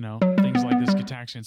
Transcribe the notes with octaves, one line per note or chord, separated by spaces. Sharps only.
F#3
G3
B3
B3
G3